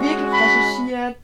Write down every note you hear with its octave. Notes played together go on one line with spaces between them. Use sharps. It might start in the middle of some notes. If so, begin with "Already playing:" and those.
Already playing: G#3 C#4 F#4
B5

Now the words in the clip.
wirklich recherchiert,